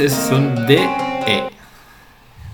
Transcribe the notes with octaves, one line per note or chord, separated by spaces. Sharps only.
C4
D#3 A#3
F#3
F#3
C4 C#4
C4
F#3